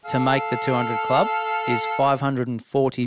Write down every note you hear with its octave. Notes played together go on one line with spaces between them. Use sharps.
A4 F5